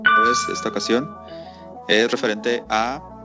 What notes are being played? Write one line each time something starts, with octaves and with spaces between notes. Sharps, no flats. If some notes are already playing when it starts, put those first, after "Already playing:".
D6 F#6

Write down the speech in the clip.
vez, esta ocasión, es referente a